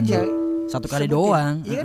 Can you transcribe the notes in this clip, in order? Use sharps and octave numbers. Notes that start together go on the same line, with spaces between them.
E4 A4 D5